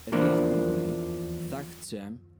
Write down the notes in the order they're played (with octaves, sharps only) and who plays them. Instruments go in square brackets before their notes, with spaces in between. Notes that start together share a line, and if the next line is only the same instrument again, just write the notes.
[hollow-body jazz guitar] E2 E3 F3 A#3 D4